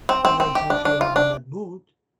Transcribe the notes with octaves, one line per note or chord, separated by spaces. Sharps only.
C4
C4
C4
G4
D4
D4
F4
D4